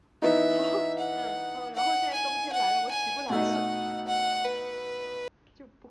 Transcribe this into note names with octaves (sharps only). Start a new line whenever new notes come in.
E3 B3 D#4 E5
F#5
F#5
G#5
F#5
G#5
B2 A3 D#4 F#5
F#5
B4